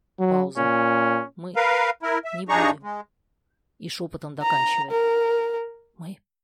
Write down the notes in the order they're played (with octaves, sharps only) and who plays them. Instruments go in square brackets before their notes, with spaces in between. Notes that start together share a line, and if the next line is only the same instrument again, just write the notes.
[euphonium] F#3
[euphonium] A#2 [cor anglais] C#4
[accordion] A#4 B4 F5
E4 A#4
E5
G2 D4 D#4 G#4 A#5 C#6
G#3
[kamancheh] A#5
A#4